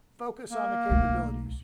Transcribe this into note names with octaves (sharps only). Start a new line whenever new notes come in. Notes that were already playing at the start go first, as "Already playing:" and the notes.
A#3
B1 A3